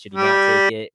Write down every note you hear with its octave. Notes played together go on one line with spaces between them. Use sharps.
G3